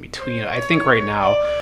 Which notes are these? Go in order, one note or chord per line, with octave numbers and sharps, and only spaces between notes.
C5
C#5
D5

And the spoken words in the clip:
between. I think right now